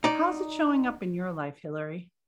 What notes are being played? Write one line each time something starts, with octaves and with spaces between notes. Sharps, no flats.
D#4 D5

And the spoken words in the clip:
How's it showing up in your life, Hillary?